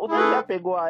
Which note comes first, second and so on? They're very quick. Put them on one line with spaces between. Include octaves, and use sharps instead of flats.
E4 G#4 A3 B4 A4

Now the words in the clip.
o DG pegou a